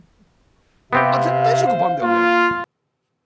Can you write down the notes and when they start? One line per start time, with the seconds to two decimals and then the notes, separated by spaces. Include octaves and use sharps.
0.93 C3 B3 C4 G4 F5
1.67 C5
2.02 A#3 F4